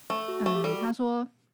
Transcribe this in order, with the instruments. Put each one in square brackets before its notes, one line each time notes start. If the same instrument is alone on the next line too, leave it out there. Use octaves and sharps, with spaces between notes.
[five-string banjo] A3
[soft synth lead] F#4
[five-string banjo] A3 [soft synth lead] F#4
[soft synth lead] G4
[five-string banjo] G3 [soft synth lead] A4
[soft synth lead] F#4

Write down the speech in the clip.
嗯，他说